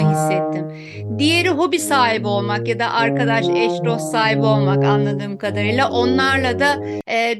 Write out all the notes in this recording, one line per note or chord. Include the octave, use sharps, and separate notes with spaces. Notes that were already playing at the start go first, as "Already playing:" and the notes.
Already playing: D#3
G#2
G#2
A#2
C#3
F3
D#3
C#3
G#2
F#2
F#2
G#2